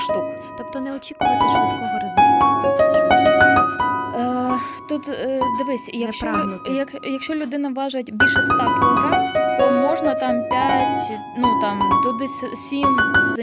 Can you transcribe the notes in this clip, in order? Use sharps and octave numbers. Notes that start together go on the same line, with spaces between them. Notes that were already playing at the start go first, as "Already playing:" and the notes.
Already playing: B5
D#5
F#5
G#5
B5
F#5
G#5
C#6
C#5
D#5
D#5
F#5
D#5
F#6
D#6
B5
C#6
B5
D#6
F#6
F#6
D#6
B5
C#6
D#6
F#5
D#5
C#5
D#5
D#5
B5
G#5
F#5
G#5
B5
B5
C#6
C#6
F#6
F#6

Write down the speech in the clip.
штук. Тобто не очікувати швидкого результату. Швидше за все, так? Е, Тут е, дивись, якщо як, якщо людина важить більше 100 кілограм, то можна там 5, ну там до 10, 7 за